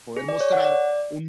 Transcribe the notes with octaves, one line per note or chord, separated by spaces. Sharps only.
G#4
D5
C#5
F#5
D5